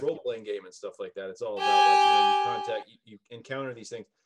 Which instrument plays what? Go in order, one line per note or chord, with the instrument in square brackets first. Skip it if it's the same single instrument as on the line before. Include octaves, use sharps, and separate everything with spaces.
[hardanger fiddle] G4 G#5